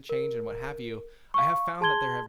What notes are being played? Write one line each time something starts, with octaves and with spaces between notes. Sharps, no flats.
A#4
F5 C#6
G#4 A5 C6 G#6 G7